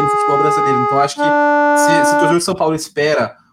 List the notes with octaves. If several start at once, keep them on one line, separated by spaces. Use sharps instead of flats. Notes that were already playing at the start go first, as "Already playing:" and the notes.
Already playing: G#4
D4